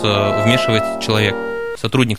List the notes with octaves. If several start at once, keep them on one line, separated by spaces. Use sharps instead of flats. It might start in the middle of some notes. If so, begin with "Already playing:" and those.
Already playing: A#2 F3 G#3
E5
A#2 G3 A#3 C#4 F4
A#4